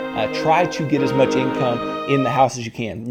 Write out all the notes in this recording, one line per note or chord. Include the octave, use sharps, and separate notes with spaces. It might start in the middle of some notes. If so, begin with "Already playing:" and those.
Already playing: D#3 C4 D#4 C5
D#3 G#3 C4 D#4 A#4
D#5